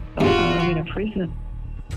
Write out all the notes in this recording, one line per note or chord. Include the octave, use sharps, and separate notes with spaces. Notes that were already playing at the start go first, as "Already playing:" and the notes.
E2 G2 F4 F#4